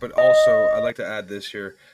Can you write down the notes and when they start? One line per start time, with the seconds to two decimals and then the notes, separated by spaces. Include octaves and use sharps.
0.18 D#5